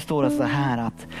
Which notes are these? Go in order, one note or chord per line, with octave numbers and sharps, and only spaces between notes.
D4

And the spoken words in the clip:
står det så här att